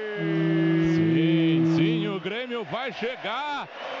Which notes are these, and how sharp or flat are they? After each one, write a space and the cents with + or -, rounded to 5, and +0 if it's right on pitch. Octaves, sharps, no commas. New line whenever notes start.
E3 -15